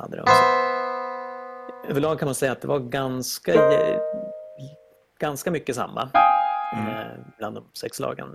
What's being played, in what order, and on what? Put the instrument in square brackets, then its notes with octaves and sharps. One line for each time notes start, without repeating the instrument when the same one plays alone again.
[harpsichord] B3 C5 E5
[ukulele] A#4 C5 D#5
[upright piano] F5 G5 G#5 D#6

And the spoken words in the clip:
hade det också. Överlag kan man säga att det var ganska, ganska mycket samma mm. eh, bland de sex lagen.